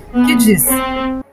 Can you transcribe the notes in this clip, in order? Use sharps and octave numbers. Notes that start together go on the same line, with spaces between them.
B3
C4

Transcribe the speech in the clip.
que diz: